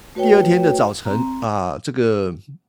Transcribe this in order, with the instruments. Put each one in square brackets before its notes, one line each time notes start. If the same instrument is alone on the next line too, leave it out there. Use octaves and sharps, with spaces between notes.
[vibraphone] A3 F#4 B4 C#5 G5
C4 A#5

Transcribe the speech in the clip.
第二天的早晨啊，这个